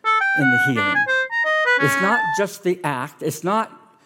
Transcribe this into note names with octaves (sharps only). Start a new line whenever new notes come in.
A4
G5
F#5
D4
G#5
C5
A#5
D#5
B4
C#4
A5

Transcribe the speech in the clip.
in the healing. It's not just the act, it's not